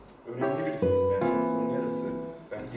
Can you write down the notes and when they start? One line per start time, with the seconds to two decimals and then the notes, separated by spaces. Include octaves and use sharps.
0.41 E4 G4 C#5
0.82 F#2 B4
1.21 E3 A#3 C4 F4